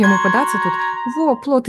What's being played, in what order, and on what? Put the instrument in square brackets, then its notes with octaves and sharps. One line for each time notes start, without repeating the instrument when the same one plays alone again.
[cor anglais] F#4 [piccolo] A#5 [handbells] C6 [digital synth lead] G#6